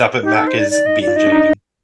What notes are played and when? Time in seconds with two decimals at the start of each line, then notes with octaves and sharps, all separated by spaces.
0.23 D#4 G4
0.35 A4
0.47 C5
0.58 D5
0.70 D5
0.86 D#5
1.01 D5
1.07 F4
1.16 D#4 D#5
1.27 D4
1.32 D#4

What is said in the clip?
up at Macca's binge eating.